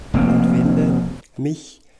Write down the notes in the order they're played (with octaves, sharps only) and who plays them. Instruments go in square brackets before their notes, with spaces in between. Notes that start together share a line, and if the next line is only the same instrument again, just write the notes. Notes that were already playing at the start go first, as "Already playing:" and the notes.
[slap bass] F1 A#3 C4